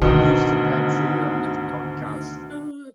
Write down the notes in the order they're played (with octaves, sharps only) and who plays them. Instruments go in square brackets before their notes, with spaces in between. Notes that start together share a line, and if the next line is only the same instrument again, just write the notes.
[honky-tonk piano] D2 [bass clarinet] G#2 [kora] B2 D#3 [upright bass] D#4